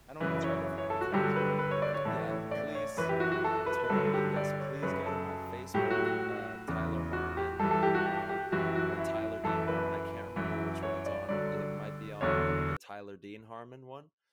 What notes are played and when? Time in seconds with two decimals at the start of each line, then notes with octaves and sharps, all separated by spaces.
0.20 F#2 C#3 E3 B4
0.44 C#5
0.78 C#5
0.90 A4
1.01 F#4
1.12 G2 D3 F#3 G4
1.36 B4
1.59 B4
1.71 C#5
1.82 D5
1.94 C#5
2.05 A2 E3 A4
2.29 C#5
2.51 D5
2.75 C#5
2.97 F#2 E3 B4
3.09 G4
3.20 F#4
3.32 F#4
3.44 A4
3.66 B4
3.84 B4
3.89 G2 D3 F#3 A4
4.14 G4
4.37 D5
4.60 C#5
4.82 F#2 C#3 F#3 B4
5.06 A4
5.74 A2 F#3 G4
5.90 F#4
6.06 F#4
6.68 E2 C#3 E3
7.13 F#4
7.37 G4
7.59 G2 A4
7.63 E3
7.71 A4
7.83 G4
7.95 F#4
8.06 G4
8.29 G4
8.52 F#2 E3 F#4
8.75 F#4
8.98 E4
9.44 F#2 E3 A4
9.68 B4
10.36 F#2 E3
10.83 C#5
11.06 D5
11.28 G2 D3 F#3 D5
12.21 E2 D3 F#3 C#5